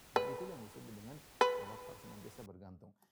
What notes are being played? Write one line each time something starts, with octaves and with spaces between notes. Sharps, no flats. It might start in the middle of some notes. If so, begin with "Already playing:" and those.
B4
B4